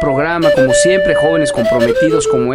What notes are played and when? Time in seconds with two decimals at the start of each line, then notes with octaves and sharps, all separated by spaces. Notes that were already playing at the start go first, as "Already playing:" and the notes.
Already playing: E5
0.42 D5
0.56 C5
0.68 D5
1.56 D5
1.64 E5
1.80 D5
1.87 A#4
1.94 C5
2.09 A4
2.24 A4